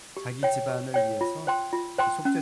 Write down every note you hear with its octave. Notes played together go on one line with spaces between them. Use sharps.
G4
C#5 G5
G4
C#5 G5
F4
C5 G5 C6
F4
C5 G5 C6
C#4